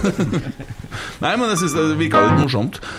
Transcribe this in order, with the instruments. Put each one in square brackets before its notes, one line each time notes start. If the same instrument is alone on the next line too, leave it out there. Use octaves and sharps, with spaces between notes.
[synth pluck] D6
G#2
[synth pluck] B3 [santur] D#4
[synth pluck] G2 D#3 F3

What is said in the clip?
Nei, men jeg syns det virka litt morsomt.